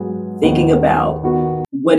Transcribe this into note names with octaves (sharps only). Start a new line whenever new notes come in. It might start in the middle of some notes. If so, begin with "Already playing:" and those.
Already playing: G#2 F#3 B3 G#4
D#2 D#3 B3
D#3 B3 F#4